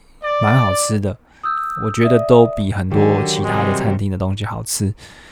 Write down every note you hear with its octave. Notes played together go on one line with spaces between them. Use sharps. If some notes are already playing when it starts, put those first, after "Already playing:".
D5
D#6 E6 G6
D5 E5 D#6
D3 D#3 F#3 G4
C3 G3 G#3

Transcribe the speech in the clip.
蛮好吃的。我觉得都比很多其他的餐厅的东西好吃。